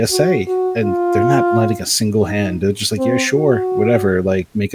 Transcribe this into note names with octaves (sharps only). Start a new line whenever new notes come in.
F#4
F#4
F4
D#4
C4
F#4